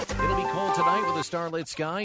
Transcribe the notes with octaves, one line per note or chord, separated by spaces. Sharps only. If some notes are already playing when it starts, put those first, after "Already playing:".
C5
G4
A5
G4
C6
C5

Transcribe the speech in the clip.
It'll be cold tonight with a starlit sky.